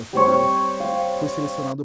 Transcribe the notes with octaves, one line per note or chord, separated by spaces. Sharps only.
G3 C4 C#5
F5